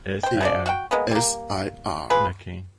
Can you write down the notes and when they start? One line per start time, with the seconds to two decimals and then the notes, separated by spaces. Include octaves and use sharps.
0.23 C5 G5
0.41 C#3 F3 D5
0.66 F#4 F5 G5
0.91 G#3 A#3 B3
1.11 G3 A#3
2.10 F4 G#4 B4